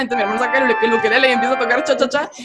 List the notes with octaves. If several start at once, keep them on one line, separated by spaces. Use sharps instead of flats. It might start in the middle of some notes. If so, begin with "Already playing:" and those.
G3 D4 F4 G5
A5
C4 G4
G5
A3 C4 F4
D#5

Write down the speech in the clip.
Entonces mi hermano saca el ukelele y empieza a tocar cha cha cha.